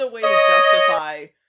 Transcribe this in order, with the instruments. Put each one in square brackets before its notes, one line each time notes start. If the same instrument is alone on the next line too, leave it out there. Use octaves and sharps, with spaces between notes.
[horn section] C#5 D#5